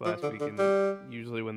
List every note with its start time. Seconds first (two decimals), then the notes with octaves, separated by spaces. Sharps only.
0.05 F3
0.23 D3
0.40 D3
0.58 G3